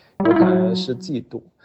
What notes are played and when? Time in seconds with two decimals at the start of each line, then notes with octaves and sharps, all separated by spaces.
0.20 G3
0.25 E4
0.31 F4
0.36 E4
0.42 F#3